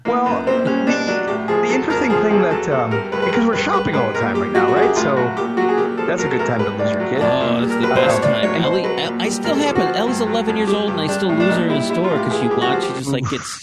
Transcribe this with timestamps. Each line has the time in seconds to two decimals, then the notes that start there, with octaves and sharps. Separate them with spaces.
0.05 E3 A#3
0.26 F#2 B3
0.46 A#2 C4
0.67 G3 C#4
0.87 B2 D4
1.08 F#3 D4
1.28 A2 G4
1.48 F3 G#4
1.69 F#3 A4
1.90 F2 A#4
2.10 F3 G#4
2.31 E2 G#4
2.51 F#3 A4
2.71 E2 A4
2.91 G3 A#4
3.12 G2 B4
3.22 B4
3.33 G3 A#4
3.53 G2 B4
3.73 G3 B4
3.93 G#2 B4
4.14 A#2 A#4
4.34 G3 G4
4.55 F#3 F#4
4.68 F#4
4.75 F#2 G#4
4.82 G4
4.96 A2 F4
5.16 F#3 F#4
5.37 A#2 G4
5.57 F#3 F#4
5.69 G#4
5.78 A#2 G4
5.98 F3 A4
6.18 F#3 A#4
6.30 A4
6.39 E2 A#4
6.59 G3 B4
6.79 A2 D5
7.00 F#3
7.21 F2 D5
7.40 A#2
7.62 G3
7.70 A#4
7.82 F#3 B4
7.96 C5
8.03 F2
8.09 C#5
8.22 A2 D5
8.43 F#3 C#5
8.63 B2 C5
8.84 F#3 B4
9.05 A#2
9.24 G3
9.44 G#2 A#4
9.55 A4
9.65 F3 G4
9.75 F#4
9.85 F3
10.07 G2
10.26 F#3
10.47 F2
10.67 G3 G4
10.88 G2 G4
11.08 G3 D4
11.29 A2
11.40 D4
11.49 A#2 D#4
11.69 G3 E4
11.90 G3 E4
12.04 F4
12.11 A2
12.17 G4
12.30 E3 G#4
12.41 G#4
12.51 G3 G4
12.61 F#4
12.72 F3 G4
12.83 G4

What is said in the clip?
Well, the the interesting thing that um, because we're shopping all the time right now, right? So that's a good time to lose your kid. Oh, that's the best Um, time. Ellie, I- still happen. Ellie's 11 years old, and I still lose her in a store because she wants. She just like gets.